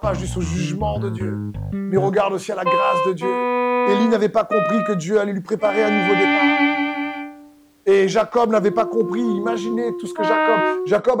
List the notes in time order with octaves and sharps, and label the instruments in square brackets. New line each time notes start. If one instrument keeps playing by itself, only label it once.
[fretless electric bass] C2
A#1
E2
D3
D2
A2
G#2
G1
G3
C#3
[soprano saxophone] C5
B3
D#5
[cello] D4 G5
[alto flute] F4
[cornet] D#4
[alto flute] F#4